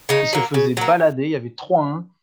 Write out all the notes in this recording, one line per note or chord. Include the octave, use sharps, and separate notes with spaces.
C#3 D#4
F#3 A#3
C#3
F#3 A#3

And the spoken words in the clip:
Il se faisait balader, il y avait 3-1.